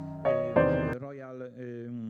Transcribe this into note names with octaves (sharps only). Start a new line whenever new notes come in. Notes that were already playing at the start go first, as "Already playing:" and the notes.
Already playing: F#2 D#3
C#5 D#5
E2 C3 D#3 C5 D5